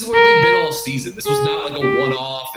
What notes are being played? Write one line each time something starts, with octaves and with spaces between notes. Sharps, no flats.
A#4
G#4
G4